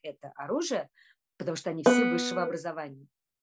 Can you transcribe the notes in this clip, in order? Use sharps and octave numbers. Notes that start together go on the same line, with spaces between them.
B3